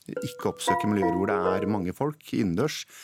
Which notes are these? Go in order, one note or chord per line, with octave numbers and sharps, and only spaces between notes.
B4
D6
F4 B4 F5 B5
E4 F4 B4 F5
G#4
F#4 A#4 B4 D#5